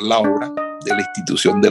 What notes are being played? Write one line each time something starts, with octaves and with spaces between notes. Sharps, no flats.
D4
D#5
F#5
G#4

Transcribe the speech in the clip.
la obra de la institución de